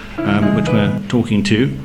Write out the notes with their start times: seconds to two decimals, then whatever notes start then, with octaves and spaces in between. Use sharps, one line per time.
0.18 C#3 E3 E4
0.42 C#3 E3 G#3
0.66 B2 D#3 B4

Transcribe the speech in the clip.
um, which we're talking to?